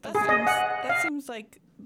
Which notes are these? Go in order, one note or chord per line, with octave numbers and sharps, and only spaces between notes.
G#4
D#5
F#5
F5